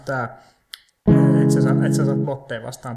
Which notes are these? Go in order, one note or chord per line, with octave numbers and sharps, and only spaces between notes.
C#3 E3 G#3